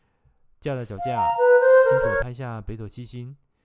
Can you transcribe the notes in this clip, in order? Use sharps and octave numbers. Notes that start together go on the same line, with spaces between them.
F5
A#5
B4
C5
A#4
C#5